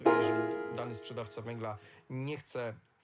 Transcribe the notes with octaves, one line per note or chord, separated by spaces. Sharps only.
E4 F4 G#4 A#4